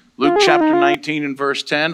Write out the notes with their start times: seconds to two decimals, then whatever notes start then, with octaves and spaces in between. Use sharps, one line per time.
0.23 F4
0.36 G#4
0.43 G4
0.47 F4
0.61 D#4
0.73 F4